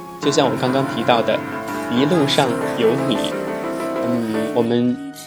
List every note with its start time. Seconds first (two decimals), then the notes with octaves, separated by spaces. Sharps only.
0.23 A2 D3
0.44 G2 C3
0.66 A2
0.88 G2
1.09 A2
1.31 G2
1.52 A2
1.68 G2
1.74 A2
1.96 A2 D3
2.18 C3 E3
2.49 C4
2.61 A3 D4
2.82 E3 A3
2.98 C4 E4
3.15 A3 D4
3.31 G3 C4
3.47 A3 D4
3.63 C4 E4
3.80 C4 E4
3.96 C4 E4
4.34 A3 D4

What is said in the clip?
就像我刚刚提到的，一路上有你。嗯，我们